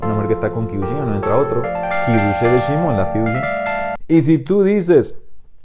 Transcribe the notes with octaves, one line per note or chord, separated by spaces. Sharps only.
F3 F4 A4
A1
A2 G4 A#4
A3 A4 C#5
F3 D5 F5
A5
G5
D5 F5
C#2
G5
F5 A5
C#3 D5 F5
A3
G3 F5
E5
D5 F5
A1 F5 A5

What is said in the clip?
Una mujer que está con Kidushin, no entra otro. Kidushe de Shimon, la Kidushin. Y si tú dices,